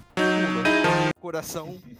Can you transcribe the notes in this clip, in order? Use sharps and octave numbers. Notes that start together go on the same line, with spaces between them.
F#3 D#4 G6
D#4 E4 G#4 D#5 G6 D#7
D#3 F3 A5